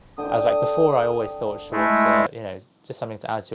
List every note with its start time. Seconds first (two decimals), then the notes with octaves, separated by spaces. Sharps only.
0.18 D3 G5 D6 D#6
1.72 G#3 A3 E4